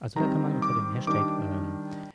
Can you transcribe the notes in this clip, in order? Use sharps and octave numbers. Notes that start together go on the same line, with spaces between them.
D#3 G3 C4 A#5
D6
D#3 G3 D4 D6